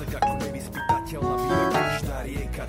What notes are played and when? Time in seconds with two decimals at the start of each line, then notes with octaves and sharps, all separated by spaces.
0.22 D#1 C#5 G#5 E7
0.75 A#5 G6 G#6
0.89 E4 A#5
1.22 B2 F#4
1.49 F3 C#4 E4 G6
1.74 D3 D4 D#4 E5 G5 G#5 F6